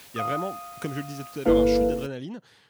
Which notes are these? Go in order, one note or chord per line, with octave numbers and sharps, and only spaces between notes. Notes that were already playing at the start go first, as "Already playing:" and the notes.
F5 D#6
G1 A#3 E4 A4 B4 F5